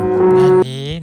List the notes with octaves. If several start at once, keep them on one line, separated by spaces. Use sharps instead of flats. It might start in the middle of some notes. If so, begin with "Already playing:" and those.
Already playing: G#2 F#3
G#2 F#3